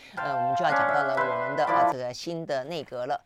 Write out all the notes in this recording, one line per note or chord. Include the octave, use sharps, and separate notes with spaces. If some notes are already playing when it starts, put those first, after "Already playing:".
C5 F5 G5 A5
C#4 D4
E5
B4 C5 E5 C6
F3 E4 A4 D5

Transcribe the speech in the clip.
呃，我们就要讲到呢我们的呃这个新的内阁了。